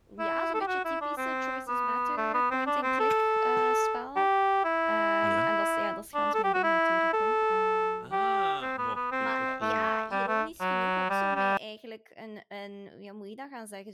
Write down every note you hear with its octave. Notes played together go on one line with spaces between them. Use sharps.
E4
A4
G4
F#4
E4
D4
C4
B3
A3
B3
C4
D4
C4
A4
G4
E4
D4
A4
G4
F#4
E4
A4
G4
C4
B3
B3
C4
A3
G3
A3
F#3
G3
G3